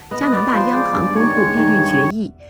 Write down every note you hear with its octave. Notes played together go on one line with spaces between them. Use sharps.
B3 D#5
B3 D5
F3 C5
G#3 D5
G2
D#3 C#5
G#3
D#3
G2